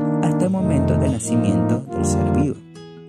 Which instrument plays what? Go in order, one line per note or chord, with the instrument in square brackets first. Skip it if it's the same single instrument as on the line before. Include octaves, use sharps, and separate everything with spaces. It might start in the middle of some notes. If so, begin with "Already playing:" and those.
Already playing: [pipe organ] D#3 A#3 D4
F2 C3 D#3 A3 D#4
A2 F3 A#3 D#4
F2 D3 G3 A#3 F4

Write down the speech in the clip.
hasta el momento del nacimiento del ser vivo.